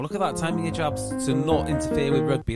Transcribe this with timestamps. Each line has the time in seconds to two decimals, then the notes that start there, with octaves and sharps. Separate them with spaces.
0.10 G#3
0.31 F3
0.51 G#2
0.71 G#1
0.90 G#1
1.11 C4
1.31 D#3
1.51 D#2
1.71 D#4
1.91 A#3
2.11 D#3